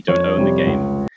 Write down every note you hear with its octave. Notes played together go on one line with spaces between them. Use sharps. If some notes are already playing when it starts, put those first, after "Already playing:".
F2 C#5
C3 G3
C#2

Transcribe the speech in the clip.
don't own the game,